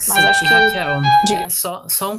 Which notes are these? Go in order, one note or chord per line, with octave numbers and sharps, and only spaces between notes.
G5
G5
G#5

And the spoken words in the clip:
Mas Sim, acho e que. Raquel, Diga. É, só, só um